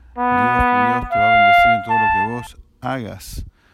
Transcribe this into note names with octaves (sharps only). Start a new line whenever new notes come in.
B3
F5
A5